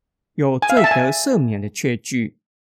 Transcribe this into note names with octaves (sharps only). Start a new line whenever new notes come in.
G#5
F5
E5
A5
G#5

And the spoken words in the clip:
有罪得赦免的确据，